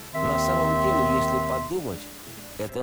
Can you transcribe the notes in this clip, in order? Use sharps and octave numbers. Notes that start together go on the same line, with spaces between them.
D#2 D#3 C4 E5 C6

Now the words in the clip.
На самом деле, если подумать, это